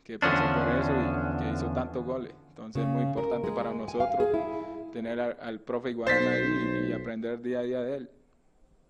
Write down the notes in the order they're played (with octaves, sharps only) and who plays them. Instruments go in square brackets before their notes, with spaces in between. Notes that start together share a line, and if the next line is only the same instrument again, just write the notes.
[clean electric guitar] E2 D3 F3 C#4 D4
[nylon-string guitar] C#3
A#4
G#3
G#5
F5
G#4
E4
[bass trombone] B1 [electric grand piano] C5 A6 B6